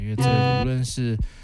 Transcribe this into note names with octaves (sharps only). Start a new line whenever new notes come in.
C3 B3